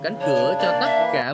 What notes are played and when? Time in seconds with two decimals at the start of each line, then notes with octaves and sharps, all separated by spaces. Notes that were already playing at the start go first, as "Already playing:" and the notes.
Already playing: C#3
0.20 D4 C#5
0.59 A#3 D5
0.85 E5
0.98 E3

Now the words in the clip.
cánh cửa cho tất cả